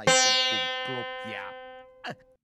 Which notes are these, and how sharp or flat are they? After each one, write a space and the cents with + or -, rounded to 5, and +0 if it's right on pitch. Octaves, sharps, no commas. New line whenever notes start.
C4 -30